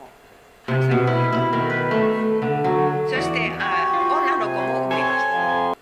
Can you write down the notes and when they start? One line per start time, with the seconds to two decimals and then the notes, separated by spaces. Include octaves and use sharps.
0.68 C3
0.91 B2
1.07 E4
1.32 E4
1.53 D#3
1.70 B4
1.91 A3
2.42 D3
2.64 F#3
3.15 E2 F#4 D5
3.60 F#4 G4 G#5
3.93 F4
4.39 C3 G#5
4.91 A4 C#5 G#5 C6
5.30 F2